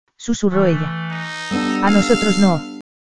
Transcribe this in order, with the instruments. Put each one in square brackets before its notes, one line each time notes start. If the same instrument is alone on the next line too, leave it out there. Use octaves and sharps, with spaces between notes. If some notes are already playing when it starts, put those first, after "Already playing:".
[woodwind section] E3 A3
[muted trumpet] D#4
[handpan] G3 B3 D4 [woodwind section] A4 E6
[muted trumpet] F5